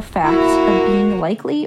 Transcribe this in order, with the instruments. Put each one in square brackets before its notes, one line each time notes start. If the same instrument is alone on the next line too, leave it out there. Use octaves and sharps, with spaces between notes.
[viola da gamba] A#3 F#4 A#4 [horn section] E4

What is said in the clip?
fact of being likely